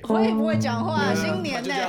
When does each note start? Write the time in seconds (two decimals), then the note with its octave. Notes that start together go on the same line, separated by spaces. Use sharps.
0.10 A3
0.53 A2
0.97 G3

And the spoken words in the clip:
会不会讲话？新年呢？